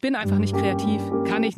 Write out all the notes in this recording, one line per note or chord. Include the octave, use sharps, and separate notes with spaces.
G2 G3
A#3 C#4 G4
G2 G3
A#3 C#4 G4